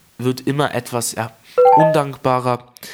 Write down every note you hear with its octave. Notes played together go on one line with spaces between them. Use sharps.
B4
G5
A5
D#5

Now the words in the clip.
wird immer etwas ja, undankbarer,